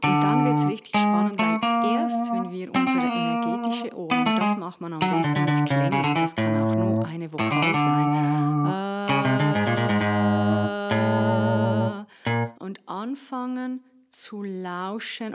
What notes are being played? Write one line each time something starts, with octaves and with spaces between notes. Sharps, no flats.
D3
G#3
A3
A#3
C4
C4
B3
A#3
B3
A3
G#3
F#3
E3
D3
D3
D3
C#3
C#3
D3
E3
A2
A2
D3
E3
D3
C#3
C3
D3
G#2
A#2
A#2
G#2
G#2
A2
A#2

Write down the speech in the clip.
Und dann wird es richtig spannend, weil erst wenn wir unsere energetische Ohr, und das macht man am besten mit Klänge, das kann auch nur eine Vokal sein, äh, und anfangen zu lauschen.